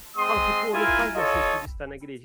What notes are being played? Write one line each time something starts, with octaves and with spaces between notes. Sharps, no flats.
G#3 C4 C6 D#6
E4 F4 A#4 G#5
F4 A4 C#5 D#5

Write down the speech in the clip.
fala assim, pô, não faz mais sentido estar na igreja.